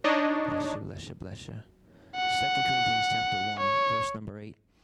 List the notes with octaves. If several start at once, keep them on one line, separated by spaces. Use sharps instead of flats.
D4 D#4 C#5 D#5
F#5
C#5